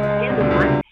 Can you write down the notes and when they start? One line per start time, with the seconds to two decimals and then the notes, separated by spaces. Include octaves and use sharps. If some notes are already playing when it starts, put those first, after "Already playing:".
Already playing: C#2 C#3 G#3
0.30 B2 G3
0.40 D2 D3
0.50 C#2 C#3
0.61 C3